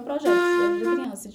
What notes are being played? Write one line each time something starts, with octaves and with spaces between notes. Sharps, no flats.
F4
F4